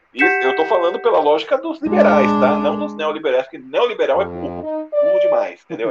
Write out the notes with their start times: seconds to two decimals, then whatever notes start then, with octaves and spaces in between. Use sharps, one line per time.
0.19 G4 F#5 G6 B6 C#7 E7
1.88 G#3 D4
4.16 F2
4.63 D#4
4.93 D5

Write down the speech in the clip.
Isso, eu estou falando pela lógica dos liberais, tá? Não dos neoliberais, porque neoliberal é burro, burro demais, entendeu?